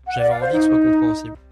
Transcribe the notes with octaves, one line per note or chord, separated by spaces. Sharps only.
F#5
D5
F5
C5
D#4